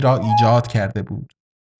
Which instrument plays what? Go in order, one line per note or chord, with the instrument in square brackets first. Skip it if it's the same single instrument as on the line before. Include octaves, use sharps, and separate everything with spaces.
[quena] E5
A#5
G#5